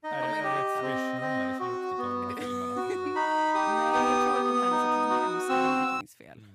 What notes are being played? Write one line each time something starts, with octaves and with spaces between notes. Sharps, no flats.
D#4 D#5
G4
C4
C4
F#4
B3
B3
F#4
D#4 B5
G4 D#6
B3 D#6
B3
D#4
F#4
C4 E6